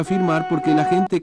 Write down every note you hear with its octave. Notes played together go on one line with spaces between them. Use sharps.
F#4
F#4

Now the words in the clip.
a firmar porque la gente